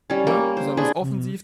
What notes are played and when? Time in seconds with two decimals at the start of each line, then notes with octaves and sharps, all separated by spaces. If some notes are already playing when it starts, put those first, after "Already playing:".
0.10 G3 C#4
0.27 A#3
0.57 C5
0.77 D4 G#4 B4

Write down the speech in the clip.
ne? Besonders offensiv, mhm.